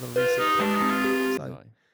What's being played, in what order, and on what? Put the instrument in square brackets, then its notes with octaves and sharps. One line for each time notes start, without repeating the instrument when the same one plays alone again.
[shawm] F4 [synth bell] B4
[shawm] D#4 [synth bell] G4
[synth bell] G#3 [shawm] D4
[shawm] D#4
[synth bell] C4
[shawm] F4
[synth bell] G4